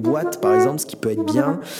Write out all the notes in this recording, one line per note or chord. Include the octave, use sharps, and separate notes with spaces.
E4
F4
F#4
E4
D#4
D4
C#4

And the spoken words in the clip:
boîte, par exemple, ce qui peut être bien,